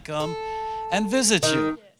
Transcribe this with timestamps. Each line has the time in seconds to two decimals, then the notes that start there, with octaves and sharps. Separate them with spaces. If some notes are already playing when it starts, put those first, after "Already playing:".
0.20 A4
1.43 D#3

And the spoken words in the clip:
come and visit you. Yes.